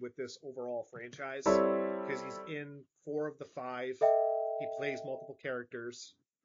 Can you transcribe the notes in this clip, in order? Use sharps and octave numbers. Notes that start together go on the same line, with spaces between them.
G3 C4 E4 A4 C#5
A4 D#5 E5 G5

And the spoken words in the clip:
with this overall franchise because he's in four of the five. He plays multiple characters.